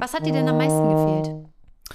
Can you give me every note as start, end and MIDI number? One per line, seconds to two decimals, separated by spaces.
0.22 1.46 51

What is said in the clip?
Was hat dir denn am meisten gefehlt?